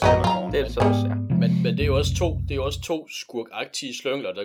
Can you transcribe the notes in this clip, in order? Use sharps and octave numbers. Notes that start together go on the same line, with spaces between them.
A#1 F#2 A2 F#3 B3 D#4
F#3 F4 A#5
A1
G#2 G3 B3 G#4
C3 F3 G#3
B1 F2 C3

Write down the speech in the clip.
stjæler korn. Det er så også, ja. Men, men det er jo også to, det er jo også to skurkagtige slyngler, der